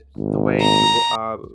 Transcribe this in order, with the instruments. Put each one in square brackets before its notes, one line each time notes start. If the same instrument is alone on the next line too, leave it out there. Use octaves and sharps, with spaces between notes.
[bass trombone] G#1
[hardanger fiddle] A#5